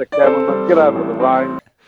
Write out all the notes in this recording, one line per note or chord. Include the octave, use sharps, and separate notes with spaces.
D5
C4 A4 C5
G3
A2
A1
C4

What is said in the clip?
a cameraman, get over to the range,